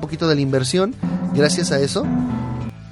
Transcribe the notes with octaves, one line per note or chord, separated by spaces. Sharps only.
F3 F#3 C4
F1 D3 F3 B3
D#2 B2 A3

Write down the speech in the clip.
poquito de la inversión. Gracias a eso.